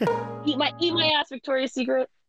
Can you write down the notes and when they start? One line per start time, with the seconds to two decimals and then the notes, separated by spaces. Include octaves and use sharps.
0.07 A#2 G#3 C#4 G#4 A#4
0.90 A#2 G#3 C#4 G#4